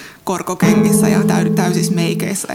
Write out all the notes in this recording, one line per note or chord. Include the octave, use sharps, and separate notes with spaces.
E3 G#3 A3 G#4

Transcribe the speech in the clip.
korkokengissä ja täy- täysissä meikeissä.